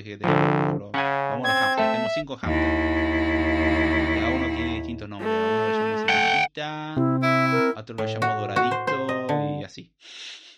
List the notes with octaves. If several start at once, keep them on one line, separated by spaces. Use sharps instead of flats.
C2 D3 F3
C#3 C#4 F#5 G#5
C4 G#6
A3 A4 E5
D#2 E4
A3
F#5 G5
C3 C4 E4
E4 E5
A#4
A2
F#4
F#4
C5
C5
D#5
D3